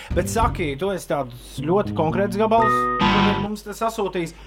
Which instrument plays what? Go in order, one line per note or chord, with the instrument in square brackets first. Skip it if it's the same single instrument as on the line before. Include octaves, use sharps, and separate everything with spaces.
[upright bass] G2 A#2
F#1 D3
[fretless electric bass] C3 B3
G#2
A#2
[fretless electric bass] B2 [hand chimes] B4 D#6 A#6
[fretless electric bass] G#1 D3 A#3 [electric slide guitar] G3 F4 [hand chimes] A5 B5